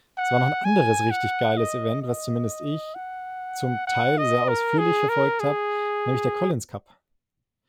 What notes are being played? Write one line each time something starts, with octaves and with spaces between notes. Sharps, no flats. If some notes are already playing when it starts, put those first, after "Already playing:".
F#5
G#5
F#5
D#5
D#5
F#5
F#5
D#5
A#4
G#4
A#4
G#4